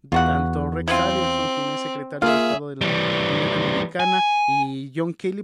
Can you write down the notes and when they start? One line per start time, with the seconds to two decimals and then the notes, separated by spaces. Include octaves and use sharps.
0.12 E2 F4 F#4 F#5
0.88 C4 E4 F4
2.22 A#3 F4 G#4 E5 F5
2.81 E3 G3
4.00 G#5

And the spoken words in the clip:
tanto Rex Tillerson, quien es secretario de Estado de la Unión Americana, y John Kelly,